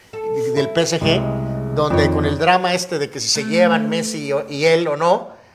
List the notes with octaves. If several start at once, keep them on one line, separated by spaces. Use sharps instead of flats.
A4
E4
C2 C#3 G#3
F2 D#3 D4 C#5
A3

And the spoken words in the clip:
del PSG, donde con el drama este de que si se llevan Messi y- él o no,